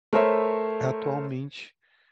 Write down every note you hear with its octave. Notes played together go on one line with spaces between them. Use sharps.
A3 A#4 C5 C#5 E5